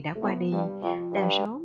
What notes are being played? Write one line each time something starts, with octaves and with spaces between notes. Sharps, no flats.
A3
A2 B3
G2 G3
F2 F3
G2 G3